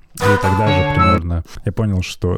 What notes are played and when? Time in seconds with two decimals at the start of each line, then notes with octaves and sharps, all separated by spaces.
0.22 B3 B4
0.43 A5
0.67 D3 C#5
0.99 G#2 E6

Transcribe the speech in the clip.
и тогда же примерно я понял, что...